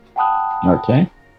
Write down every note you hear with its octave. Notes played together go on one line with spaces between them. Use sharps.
F#5 G5 A5 B5 D#6 F#6